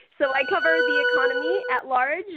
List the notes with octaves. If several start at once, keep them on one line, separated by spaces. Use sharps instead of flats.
F#6
B4